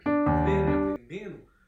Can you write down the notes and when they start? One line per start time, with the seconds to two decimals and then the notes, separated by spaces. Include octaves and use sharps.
0.06 D4
0.26 D#2
0.47 G3
0.67 D4